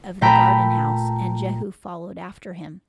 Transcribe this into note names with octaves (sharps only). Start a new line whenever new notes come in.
A#2 A3 G5 A#5 B5